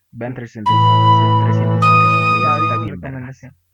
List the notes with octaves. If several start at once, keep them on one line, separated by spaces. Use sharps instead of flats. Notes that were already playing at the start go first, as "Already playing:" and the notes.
A2 E3 B5
D#6